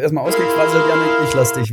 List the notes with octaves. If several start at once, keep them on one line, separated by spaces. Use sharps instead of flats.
E4 F4 G#4 A#4 F5 C6